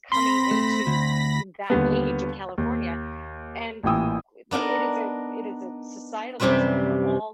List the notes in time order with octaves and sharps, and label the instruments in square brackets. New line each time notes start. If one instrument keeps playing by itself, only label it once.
[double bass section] C4 [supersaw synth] B5 A#6 B6 [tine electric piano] C6
[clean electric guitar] A3
D2
[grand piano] D#2 D3 G3 B3
D#2
A1 A#2 E3 G5 D#6 E6
[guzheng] B3 D4 D#4 A#4
F#2 C3 E3 G3 C4 B4